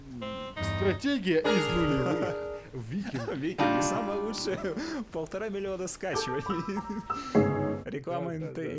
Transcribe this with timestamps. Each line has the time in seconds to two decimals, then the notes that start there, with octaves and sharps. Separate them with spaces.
0.22 C4
0.57 E2 G2 D#4
1.44 D4 G#4 A#4
3.58 G3 D4 D#4 F4
6.13 A4 D6 G6
6.46 B5 E6
6.77 A#5
7.10 E6
7.35 G1 G#2 C#3 G#4 C#5 C7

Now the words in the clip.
Стратегия из нулевых. Викинг. Викинги самое лучшее полтора миллиона скачиваний. Реклама Да, да, инте- да, да.